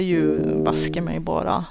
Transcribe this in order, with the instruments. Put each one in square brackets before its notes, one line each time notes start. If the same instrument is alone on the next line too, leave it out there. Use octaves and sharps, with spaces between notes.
[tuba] D#2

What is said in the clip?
ju baske mig bara